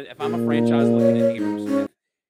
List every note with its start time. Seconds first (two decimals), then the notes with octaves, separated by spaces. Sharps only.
0.21 A#2 G#4
0.50 D#4
0.79 G#4
0.99 C#5
1.18 C#5
1.38 G#2 D#4
1.67 C#4